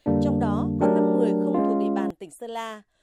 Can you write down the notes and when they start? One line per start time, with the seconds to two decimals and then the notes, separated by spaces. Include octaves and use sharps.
0.06 F2 D3 G3 A#3 D4
0.80 F#3 A3 D4 G4 A#4
1.54 G#3 C#4 F4